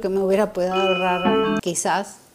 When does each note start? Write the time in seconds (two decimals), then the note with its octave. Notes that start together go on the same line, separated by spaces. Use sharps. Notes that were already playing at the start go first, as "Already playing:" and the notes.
0.71 F#4 E6 D#7 F#7
1.25 A3
1.44 E3 G#3 D4 C#6 G6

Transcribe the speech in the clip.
que me hubiera podido ahorrar quizás